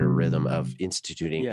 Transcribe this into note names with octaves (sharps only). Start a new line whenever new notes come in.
C3 F#3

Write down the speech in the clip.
a rhythm of instituting yeah.